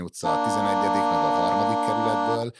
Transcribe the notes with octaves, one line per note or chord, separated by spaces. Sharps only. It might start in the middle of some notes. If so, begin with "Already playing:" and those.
A#3 D4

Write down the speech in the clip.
utca a 11 meg a harmadik kerületből.